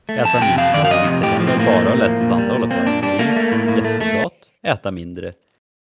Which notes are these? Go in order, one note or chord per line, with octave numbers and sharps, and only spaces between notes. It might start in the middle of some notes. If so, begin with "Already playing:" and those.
A3
F2 A5
C3 G5
F2 F5
D#3 D5
F5
F2 D#5
C3
A2 G4
F3
C4
A2 A#3
A3
A2
F3
A#2
G3
A#2
A#3 C4
A#2 D4
G3 D4
A3 A#3
A3
A2
A2
A3
A3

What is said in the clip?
äta mindre och vissa kanske bara har läst åt andra hållet på ja, men det är ju jättebra att äta mindre.